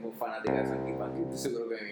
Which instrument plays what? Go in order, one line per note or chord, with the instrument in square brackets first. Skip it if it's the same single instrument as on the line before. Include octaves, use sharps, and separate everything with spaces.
[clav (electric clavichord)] C2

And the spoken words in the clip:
muy fanática de Sanky Panky, estoy seguro que mi